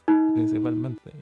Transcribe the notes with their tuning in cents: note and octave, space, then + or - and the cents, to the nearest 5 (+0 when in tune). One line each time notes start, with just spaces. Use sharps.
D#4 +30